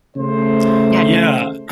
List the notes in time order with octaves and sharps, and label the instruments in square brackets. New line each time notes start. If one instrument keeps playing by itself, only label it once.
[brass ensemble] C#3 A3 C5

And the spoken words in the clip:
Yeah, yeah,